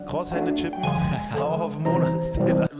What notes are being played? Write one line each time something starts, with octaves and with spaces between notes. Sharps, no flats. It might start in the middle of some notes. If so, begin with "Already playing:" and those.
Already playing: F#3 D4 F#5
F#3 A3 D4
G5
D3 F3 G#3 G#5
D3 F3 G#3
C3 E3 G3 C4 A#5
C3 E3 G3 C4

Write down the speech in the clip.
Crosshände chippen, auch auf dem Monatsteller.